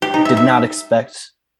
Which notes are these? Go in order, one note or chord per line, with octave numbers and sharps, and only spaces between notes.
G4
D#4
E5
E5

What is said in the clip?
did not expect,